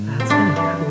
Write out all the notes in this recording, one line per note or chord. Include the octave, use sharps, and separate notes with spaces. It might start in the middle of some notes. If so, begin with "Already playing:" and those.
C4
C3 D4
E3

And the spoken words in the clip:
that's kind of creepy.